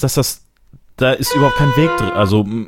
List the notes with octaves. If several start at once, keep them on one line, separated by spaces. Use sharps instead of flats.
B4
F4